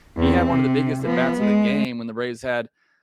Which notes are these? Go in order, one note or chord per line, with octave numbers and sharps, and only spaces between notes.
E2 C4
C3
F3 B3
G#3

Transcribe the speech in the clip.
he had one of the biggest at bats of the game when the Braves had